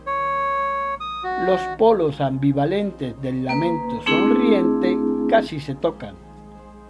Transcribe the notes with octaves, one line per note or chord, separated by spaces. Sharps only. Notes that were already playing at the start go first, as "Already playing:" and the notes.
C#5
D#6
F#4
A#3 B4
A3 C4 D4 E4 G#4